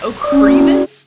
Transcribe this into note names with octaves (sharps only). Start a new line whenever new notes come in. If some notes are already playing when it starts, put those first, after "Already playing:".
D5
C#4
D5
F#4
E4